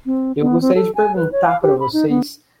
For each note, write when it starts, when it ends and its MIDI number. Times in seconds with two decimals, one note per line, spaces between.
0.06 0.32 60
0.41 0.61 59
0.61 0.72 60
0.75 0.91 69
0.95 1.15 80
1.16 1.29 71
1.32 1.44 73
1.46 1.57 77
1.63 1.76 67
1.80 1.88 83
1.93 2.05 63
2.09 2.21 59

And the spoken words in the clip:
eu gostaria de perguntar para vocês,